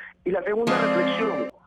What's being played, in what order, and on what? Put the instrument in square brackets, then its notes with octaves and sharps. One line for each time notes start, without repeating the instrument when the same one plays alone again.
[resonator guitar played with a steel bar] F3 G#3 [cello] C4 [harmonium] D5